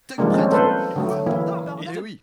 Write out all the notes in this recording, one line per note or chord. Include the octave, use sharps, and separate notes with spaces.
D#3 F3 G3 G#3 A#3 D4
C4 C#4
A#3 A4 B4 C5
D3 F#3 A3
E3 A#3 E4